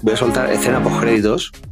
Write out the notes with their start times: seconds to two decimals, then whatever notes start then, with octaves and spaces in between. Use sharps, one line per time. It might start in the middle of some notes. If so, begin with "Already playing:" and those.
0.07 G#3
0.26 C#4
0.47 F4
0.67 D#3
0.87 G#3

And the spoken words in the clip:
Voy a soltar escena post créditos.